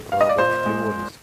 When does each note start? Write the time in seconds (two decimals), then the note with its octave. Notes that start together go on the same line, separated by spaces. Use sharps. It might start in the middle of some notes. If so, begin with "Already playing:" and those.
0.12 F5
0.21 D#5
0.29 D5
0.38 A#2 C5
0.66 G#3